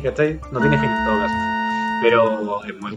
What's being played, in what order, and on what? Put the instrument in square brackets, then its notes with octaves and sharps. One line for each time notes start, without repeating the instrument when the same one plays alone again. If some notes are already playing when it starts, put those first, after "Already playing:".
[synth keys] A3 F#6 [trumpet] A#5